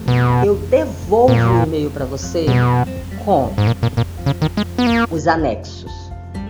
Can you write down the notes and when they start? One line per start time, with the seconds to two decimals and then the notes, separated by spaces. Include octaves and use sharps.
0.08 B2
1.28 A#2
2.47 B2
3.58 G#2
3.67 A#2
3.83 A#2
3.97 A#2
4.26 C#3
4.42 D#3
4.57 G#3
4.78 B3
4.86 A#3